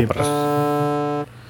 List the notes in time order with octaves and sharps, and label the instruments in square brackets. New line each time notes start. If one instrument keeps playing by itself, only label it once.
[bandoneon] D3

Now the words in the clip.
Sí, para...